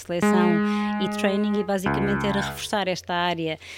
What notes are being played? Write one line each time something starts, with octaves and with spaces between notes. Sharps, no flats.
G#3
C#2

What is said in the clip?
seleção e training e basicamente era reforçar esta área